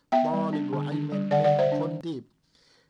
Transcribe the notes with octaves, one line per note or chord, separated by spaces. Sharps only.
B3 E5 G5
G3
D4
D3
D4
G3
D3 D5 F#5
D5 F#5
D3
C5 E5
D4